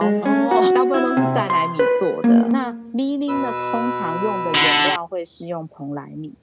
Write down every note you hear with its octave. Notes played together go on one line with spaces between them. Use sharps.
G#3
C#4
F#4
E4
C3
C6
B4
A#3
B2 B4 E6
D3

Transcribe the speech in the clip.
哦，大部分都是再来米做的。那米零呢，通常用的原料会是用蓬莱米。